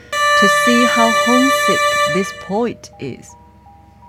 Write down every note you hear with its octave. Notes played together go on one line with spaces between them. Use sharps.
D5 B6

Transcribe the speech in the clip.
，To see how homesick this poet is。